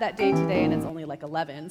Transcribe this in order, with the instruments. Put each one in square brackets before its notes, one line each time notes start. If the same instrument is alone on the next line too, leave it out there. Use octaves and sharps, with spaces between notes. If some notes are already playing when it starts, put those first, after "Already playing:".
[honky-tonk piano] C#4 G4 D7
[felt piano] E3
[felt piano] A1 [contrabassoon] D#3 [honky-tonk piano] A#3